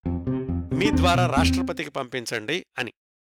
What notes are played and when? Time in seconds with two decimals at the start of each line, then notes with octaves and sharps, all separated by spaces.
0.06 F2
0.27 C3
0.49 F2
0.71 C3
0.85 D4
0.93 E2 C4
1.14 B2
1.37 E2 C4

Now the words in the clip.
మీ ద్వారా రాష్ట్రపతికి పంపించండి అని.